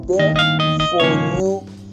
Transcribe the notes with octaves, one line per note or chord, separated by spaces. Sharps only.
D#2 D#3 D#5
D#5
F5
D#5
D#5
D#2 C#3 F3 A#3 C#4 C#5